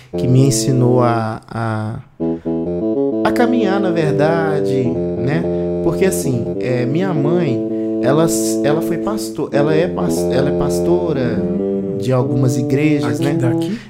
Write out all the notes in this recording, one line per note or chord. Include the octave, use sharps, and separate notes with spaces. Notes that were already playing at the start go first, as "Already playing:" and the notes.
F2
A2
E2
E2
F2
A2
C#3
A2
G2
E2
F2
F2
E2
F2
E2
F2
F2
G2
A#2
A2
D3
A2
A#2
A2
A2
A2
G2
F2
F2
E2
F2
F2
E2
F2
G2
G2
C#3
D3
E3
E3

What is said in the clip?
que me ensinou a, a, a caminhar, na verdade, né? Porque assim, é, minha mãe, ela, ela foi pastor, ela é, ela é pastora de algumas igrejas, Aqui, né? daqui?